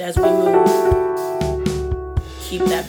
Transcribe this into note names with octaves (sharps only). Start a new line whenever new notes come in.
F#4
E4 G4
G4
F#4 A4
F#4
F#4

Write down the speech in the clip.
as we move. Keep that